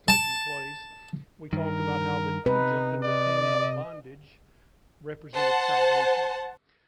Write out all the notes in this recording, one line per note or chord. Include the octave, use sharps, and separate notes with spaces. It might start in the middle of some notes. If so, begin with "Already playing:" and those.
A5
G2 D#3 A#4
C3 D#4 B4
D5 D#5
C5 F#5 A5